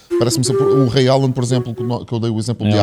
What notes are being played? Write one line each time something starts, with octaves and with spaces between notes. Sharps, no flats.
F4
E4
F#4
G4
F#4
F#4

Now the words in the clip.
Parece-me ser o Ray Allen, por exemplo, que eu dei o exemplo é de há